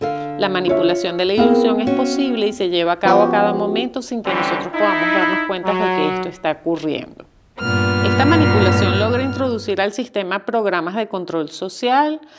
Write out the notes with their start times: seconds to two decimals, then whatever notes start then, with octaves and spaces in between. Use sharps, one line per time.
0.01 D3 A4 F5
0.68 F4 C#5 E5
1.37 B3 C4 E4 G#4 A#4 F5
1.87 C#4 F#4
3.05 F3 B3 C#4 F#4 G4
4.25 D3 E3 G3 C4 C#4
4.73 D#4 E4
5.64 F#3
7.60 G2 A#2 B3 F6